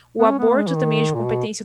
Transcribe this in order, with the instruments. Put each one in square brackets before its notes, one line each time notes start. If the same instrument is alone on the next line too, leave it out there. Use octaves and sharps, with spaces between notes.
[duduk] B3
C#4
B3
A#3
G#3
E3
D#3
A#2
B2